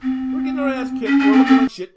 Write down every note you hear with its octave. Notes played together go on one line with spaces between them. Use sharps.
C4
C#4
C#4
C4
C4